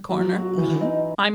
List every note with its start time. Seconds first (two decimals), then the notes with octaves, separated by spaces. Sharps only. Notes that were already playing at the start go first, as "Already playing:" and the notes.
0.09 F#3
0.33 F#4
0.58 E3
0.81 D#4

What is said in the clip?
corner. Mm-hmm. I'm